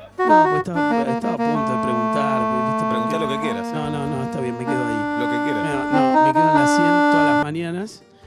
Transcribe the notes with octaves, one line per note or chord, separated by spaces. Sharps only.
F#4
D#4
F#4
D4
A#3
A#3
A#3
A#3
A3
A#3
D4
C4
D#4
D#4
D4